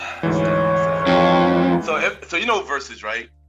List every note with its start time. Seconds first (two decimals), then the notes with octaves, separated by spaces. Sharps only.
0.23 D2 G#2 E3 C#5
1.06 F2